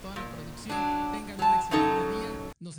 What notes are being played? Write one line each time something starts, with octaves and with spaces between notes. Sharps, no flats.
A#2
F#3 D4
F#3 A5
F#2 C#3 F#3 D#4 A4